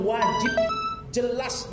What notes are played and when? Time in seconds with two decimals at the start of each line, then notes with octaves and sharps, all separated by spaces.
0.22 B5
0.34 B5
0.46 G6
0.57 E5
0.69 E6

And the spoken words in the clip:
wajib, jelas,